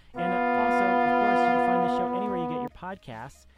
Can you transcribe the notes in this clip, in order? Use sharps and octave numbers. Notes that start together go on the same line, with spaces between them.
B3 F4